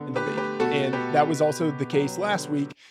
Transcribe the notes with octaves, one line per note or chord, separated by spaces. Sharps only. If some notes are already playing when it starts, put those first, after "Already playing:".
Already playing: D3 B3
G4 B4
A3
G4 B4
B2 F#4 A4
B2 G4 B4
B2
B2
F#3
D3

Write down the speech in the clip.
in the league. And that was also the case last week.